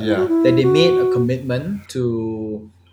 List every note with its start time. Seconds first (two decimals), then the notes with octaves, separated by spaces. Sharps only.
0.05 E4
0.16 F#4
0.28 E4
0.62 F#4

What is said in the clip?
Yeah. That they made a commitment to